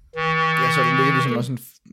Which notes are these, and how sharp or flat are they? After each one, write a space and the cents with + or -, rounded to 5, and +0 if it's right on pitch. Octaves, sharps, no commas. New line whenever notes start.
E3 -45